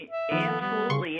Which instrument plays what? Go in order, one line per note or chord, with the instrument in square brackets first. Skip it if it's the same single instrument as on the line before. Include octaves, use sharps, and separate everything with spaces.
[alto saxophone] E5
[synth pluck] D#3 F3 [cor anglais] B3
[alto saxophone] A4
[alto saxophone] G3 [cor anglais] B3
[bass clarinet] C#3 [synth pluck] C6 C#6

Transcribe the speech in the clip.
absolutely.